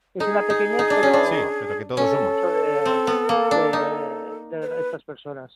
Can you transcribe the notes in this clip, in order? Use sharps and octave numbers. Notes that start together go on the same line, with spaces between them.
D#4 G#4 A4
D#4
D#4
D4
C#4
D4
C#4 A4
C4
B3
A#3
D4
D#4
C5
B4